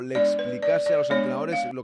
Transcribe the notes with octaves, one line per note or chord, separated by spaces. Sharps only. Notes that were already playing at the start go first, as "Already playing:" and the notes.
G#3 B3 D4 D5
B4
D5
D5
G#3 B3 D4 C#5
F5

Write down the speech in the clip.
le explicase a los entrenadores lo